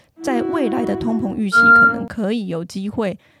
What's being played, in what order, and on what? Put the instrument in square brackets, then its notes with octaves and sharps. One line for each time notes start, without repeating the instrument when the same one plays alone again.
[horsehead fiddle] E4 F#4
[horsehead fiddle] A#3 [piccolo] F6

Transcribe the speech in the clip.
在未来的通膨预期可能可以有机会